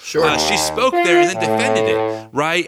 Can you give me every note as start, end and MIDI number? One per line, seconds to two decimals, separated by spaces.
0.16 0.83 39
0.93 1.27 65
1.34 2.25 45